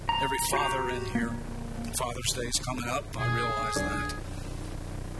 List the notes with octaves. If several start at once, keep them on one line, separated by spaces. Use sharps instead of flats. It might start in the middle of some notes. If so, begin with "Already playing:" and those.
A#5
F#4 G4 F5 A#5
A#3
B2 G#4
C2 D4 G#4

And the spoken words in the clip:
every father in here. Father's Day is coming up. I realize that